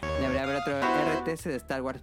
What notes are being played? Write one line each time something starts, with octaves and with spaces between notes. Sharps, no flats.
D#2 C#5
F5 D#6
B3 E4 F#4 G4 C5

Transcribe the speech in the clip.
Debería haber otro RTS de Star Wars.